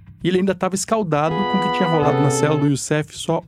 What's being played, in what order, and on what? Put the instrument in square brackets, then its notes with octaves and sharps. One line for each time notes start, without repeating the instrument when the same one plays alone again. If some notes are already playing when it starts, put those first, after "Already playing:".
[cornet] B3 [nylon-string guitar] F4 G#4 [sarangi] B5
[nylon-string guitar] C3 C#4 G#4 [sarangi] A4